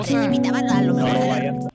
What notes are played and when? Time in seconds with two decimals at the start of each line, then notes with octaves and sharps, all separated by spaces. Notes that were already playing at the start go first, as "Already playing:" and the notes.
Already playing: B2 A3
0.10 C#4
0.30 B3
0.70 C#3 F#3 A3 B3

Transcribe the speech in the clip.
Precipitaba a lo No mejor. lo, se le- vaya-